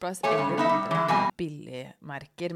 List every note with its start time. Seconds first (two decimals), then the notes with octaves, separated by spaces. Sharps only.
0.23 A#2 A3 C#5 G#5
0.38 G2 C#3
0.58 B3 D#4 E5
0.69 G3
0.91 E3 G#3
1.08 F2 B2 G3 D#5 G#5